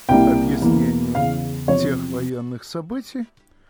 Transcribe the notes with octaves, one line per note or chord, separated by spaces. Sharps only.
C2 C3 G3 A#3 E4 G5
E2 E3 A#3
E2 C#3 E3 F5
E2 C3 F3 C4 C#5